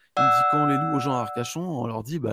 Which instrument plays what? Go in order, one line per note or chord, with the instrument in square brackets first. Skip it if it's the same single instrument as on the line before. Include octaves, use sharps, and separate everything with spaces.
[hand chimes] D5 F#5 E6